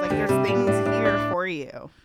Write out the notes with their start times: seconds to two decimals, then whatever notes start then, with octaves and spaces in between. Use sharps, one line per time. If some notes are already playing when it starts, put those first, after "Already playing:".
Already playing: D4
0.10 D2 D3 G4
0.29 C3 G3
0.47 A#2 G3
0.67 A2 D4
0.85 A2 D4
1.05 D4